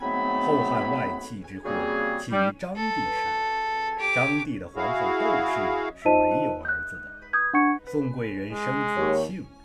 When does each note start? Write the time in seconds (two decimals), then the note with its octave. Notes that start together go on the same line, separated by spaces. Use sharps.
0.01 G#2 F#3 A3 B3 C4 B5
1.64 C#3 G3 A#3 C4 F#4 G#4
2.31 G3
2.77 A4
3.99 G4 D6
4.76 E4 F#4 G#4 F5
6.05 D#4 F4 C5 D#5 A5 D#7
6.65 F#6 G6
7.33 D#6 G6 G#6
7.53 D4 F#5 C#6 G#6 C#7
8.52 G#3
8.97 D#2 G4 C#5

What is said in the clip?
后汉外戚之祸起于章帝时，章帝的皇后窦氏是没有儿子的。宋贵人生子庆，